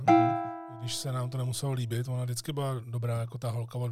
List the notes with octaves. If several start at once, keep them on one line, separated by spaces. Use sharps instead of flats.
E4 F5 G5